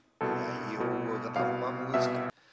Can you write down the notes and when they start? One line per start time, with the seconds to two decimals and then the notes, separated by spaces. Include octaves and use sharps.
0.21 C2 B2 A4
0.78 C2 B2
1.36 C2 B2 F5
1.94 C2 B2 E5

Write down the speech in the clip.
E aí eu, eu cantava uma música.